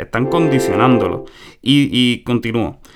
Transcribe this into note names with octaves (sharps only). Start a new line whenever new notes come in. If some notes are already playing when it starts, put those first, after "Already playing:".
C4 E4 F4 G4 A4 C5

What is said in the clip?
Están condicionándolo. Y, y continúo.